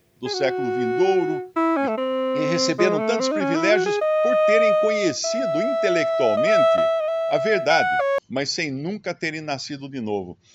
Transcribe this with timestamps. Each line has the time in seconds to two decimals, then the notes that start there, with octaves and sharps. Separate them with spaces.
0.25 G#4
0.34 F#4
1.56 E4
1.77 C#4
1.88 A3
1.97 C4
2.79 G#3
2.99 A3
3.20 C4
3.32 D#4
3.40 C#4
3.55 E4
3.71 F#4
3.86 G#4
4.01 D#5
5.24 E5
6.37 D#5
6.47 E5
6.77 E5
7.00 D#5
7.08 E5
7.70 F#5
8.00 C#5